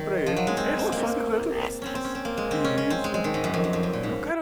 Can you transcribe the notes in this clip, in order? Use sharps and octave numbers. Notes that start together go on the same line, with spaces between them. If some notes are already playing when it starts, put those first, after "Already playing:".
Already playing: D#3
F3
F#3
G#3
C4
C4
A#3
C4 C#4
C4
C#4
C4
A#3
G#3
C4
C#4
C#4
C4
G#3
G#3
D#3
G#2
F#2
F2
F#2
F2
F#2
A#2
G#2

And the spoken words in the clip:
pra ele. Du- doações de 200 comunistas! Isso. Eu quero